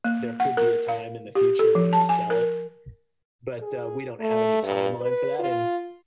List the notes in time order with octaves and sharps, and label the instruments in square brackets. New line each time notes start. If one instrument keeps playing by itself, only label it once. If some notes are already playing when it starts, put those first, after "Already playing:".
[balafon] A#3
F#5
A#4
F5
G4
A4
F3
A5
G#5
A#4
[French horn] G#4
A3
G2
B4
F4